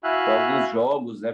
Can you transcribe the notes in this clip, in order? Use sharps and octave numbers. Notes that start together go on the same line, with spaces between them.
E4 F#4 E5 F5 G#5 F#6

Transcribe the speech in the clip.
para alguns jogos, né?